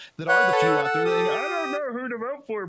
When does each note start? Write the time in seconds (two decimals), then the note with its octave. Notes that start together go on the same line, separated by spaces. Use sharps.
0.28 B4 C#5 F#5
0.53 A4
0.84 F#5 E6
1.05 G4 D#6